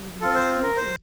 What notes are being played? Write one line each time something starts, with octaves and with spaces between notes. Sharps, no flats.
C4 F4 A4
C5
A#4
C5